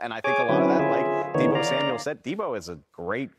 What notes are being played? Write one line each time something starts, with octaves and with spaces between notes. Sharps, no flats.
G#4 C#5 G#5 D6
D3 F#3 C4 C#4 E4 B4
F4 G#4 E5
D3 E3 A#3 B3 D#4 C#5
D5 F5 A#5